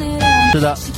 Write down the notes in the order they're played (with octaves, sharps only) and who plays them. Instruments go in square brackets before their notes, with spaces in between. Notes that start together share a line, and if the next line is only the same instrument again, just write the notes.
[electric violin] G#5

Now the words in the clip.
是的，